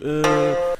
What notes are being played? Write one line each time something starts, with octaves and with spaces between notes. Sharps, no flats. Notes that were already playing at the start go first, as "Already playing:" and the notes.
F3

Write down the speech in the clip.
eh,